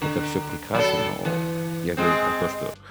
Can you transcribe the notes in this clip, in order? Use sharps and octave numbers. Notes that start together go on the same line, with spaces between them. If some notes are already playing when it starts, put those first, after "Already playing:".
D3
F#3 A4
E3
G#3 C4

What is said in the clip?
Это все прекрасно, но я говорю про то, что,